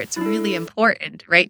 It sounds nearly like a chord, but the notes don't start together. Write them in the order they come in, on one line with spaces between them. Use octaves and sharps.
E4 D4 A4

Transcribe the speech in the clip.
It's really important, right?